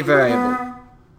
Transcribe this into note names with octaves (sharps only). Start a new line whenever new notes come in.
F4
G4
F#4
B3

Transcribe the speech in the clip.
variable.